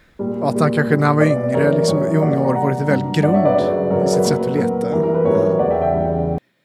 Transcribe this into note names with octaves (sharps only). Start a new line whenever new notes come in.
A#2 G3
A#2 G3
A#2 G3
A#2 G3 B4 D5
F#2 E3 G3 A#4 C#5
F#2 E3 G3 A#4 C#5
A#2 G3 D5 F#5
F#5 A#5
A#2 G3 F#5 A#5
G2 F#3
G2 F#3 D5 F#5
C#5 E5
B4 D5
F#2 C#3 F#3
F#2 C#3 F#3 A#4 C#5
A#4
B4
A#2 F#3 B4
A#2 F#3 A#4
F#2 E3 G3 A#4
A#4
B4
F#2 E3 G3 A#4 C#5
E2 C#3 G3 D5 F#5
E5 G5
E5 G5
E2 C#3 G3